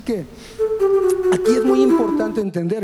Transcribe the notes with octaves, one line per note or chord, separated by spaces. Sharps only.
A4
G4
G4
F#4
F#4
A4
G4
E4
D4